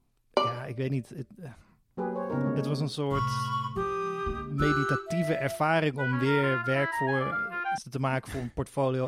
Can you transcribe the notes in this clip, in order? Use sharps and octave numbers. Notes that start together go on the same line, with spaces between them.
D5
F#3 A#3 G4 G#4 B4
G#4 C5 C#5
C#3 B3 D#4 A#4
D3 G#3 A3 D4 C#5
A2 C3 B5 C#6 F6
F3 G4 D#6
G#3 A#3
F4 G4 E6 F#6
E5
B4
C#4
A#4
F4
F5
E4
A#5
G#5
D5
F5
F4
G5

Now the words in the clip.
ja, ik weet niet. Het, het was een soort meditatieve ervaring om weer werk voor ze te maken voor een portfolio.